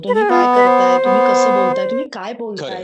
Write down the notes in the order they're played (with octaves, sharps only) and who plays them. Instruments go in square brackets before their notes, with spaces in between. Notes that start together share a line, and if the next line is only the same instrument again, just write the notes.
[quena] B4
A4
G#4
[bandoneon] B3 [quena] F4
[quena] B4
C5
[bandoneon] B3